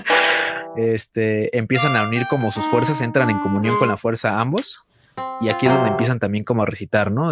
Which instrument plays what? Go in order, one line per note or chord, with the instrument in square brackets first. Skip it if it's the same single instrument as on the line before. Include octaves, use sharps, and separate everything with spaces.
[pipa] E3 G3
[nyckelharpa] F5 D6
G5
D#4
D4
G#3 C6
[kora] C4
C4 F4
C3 F#3 A#3 C5